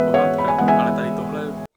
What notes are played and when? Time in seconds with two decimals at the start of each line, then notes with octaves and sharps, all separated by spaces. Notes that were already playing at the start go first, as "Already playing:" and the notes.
Already playing: E3 G#3 B3 B4 E5
0.14 C#5 F#5
0.38 B5
0.48 G#5
0.58 E3 G#3 B3 F#5
0.68 E5 G#5